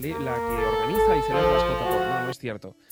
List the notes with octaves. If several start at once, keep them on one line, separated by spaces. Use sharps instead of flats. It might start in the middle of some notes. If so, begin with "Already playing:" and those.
A#3
A4
A4
F3
F#4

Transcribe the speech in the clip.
la que organiza y celebra las JPod. No, no es cierto.